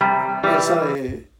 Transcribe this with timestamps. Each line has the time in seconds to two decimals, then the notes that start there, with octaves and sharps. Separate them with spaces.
0.01 C3 G3
0.43 E3 G3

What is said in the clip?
Altså, øh,